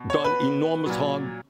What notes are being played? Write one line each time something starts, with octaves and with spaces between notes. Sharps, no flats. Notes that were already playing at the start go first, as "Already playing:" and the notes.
Already playing: B2
C#5
B4
A#2 F#3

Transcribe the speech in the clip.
done enormous harm